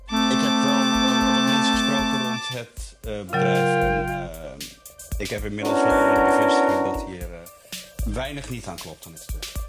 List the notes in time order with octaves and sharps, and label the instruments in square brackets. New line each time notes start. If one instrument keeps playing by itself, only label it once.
[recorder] A3 [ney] C4 [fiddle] A5 D6
[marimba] C#3 F#3 [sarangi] F4 [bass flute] A#4 [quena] G5
[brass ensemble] B3 C#4 D4 E4 F#4 A#4